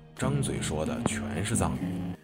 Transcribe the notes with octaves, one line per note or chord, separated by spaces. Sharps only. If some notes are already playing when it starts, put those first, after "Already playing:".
D2 B2 D#3 G#3
D#1 G#1 B2 A#3
F#2 A3
D#1 C3 G3 B3
F1 G2 F3 C#4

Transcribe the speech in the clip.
张嘴说的全是藏语，